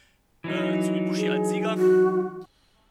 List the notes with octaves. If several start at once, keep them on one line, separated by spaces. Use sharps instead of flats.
E3 F#3 D#4
G#4
F#4